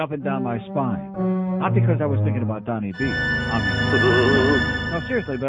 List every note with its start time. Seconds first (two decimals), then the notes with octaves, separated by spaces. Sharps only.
0.24 G3
0.64 G3
1.18 F#3
1.66 A#2
2.03 G#2
2.98 G#1 D#2 C3 B3 F#6 A6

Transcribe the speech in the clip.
up and down my spine. Not because I was thinking about Donnie B. Obviously. No, no seriously, but